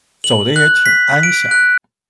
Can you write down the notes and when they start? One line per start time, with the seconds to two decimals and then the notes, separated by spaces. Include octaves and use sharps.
0.24 F#7
0.56 F#6
0.86 B6
1.23 D7
1.51 F#6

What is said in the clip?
走的也挺安详。